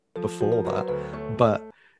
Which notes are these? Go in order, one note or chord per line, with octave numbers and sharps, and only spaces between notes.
F3 A4
F3 F#4
A#4
F#3 A#4
B4
C5
D2 B4
A3 C#5
A3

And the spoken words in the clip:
before that but